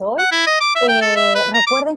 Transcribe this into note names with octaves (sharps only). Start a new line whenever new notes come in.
F#5
E4
D#5
D6
E5
G5
A4
E5
B4
A#5
D6